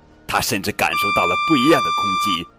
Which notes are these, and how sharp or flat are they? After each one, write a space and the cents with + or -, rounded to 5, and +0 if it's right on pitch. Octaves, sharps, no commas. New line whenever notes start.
D6 +10